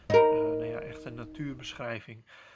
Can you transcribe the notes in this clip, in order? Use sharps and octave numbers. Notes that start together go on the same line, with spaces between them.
D#4 A#4